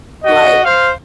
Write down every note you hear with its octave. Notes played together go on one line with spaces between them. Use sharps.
F#4 D#5
C5 F5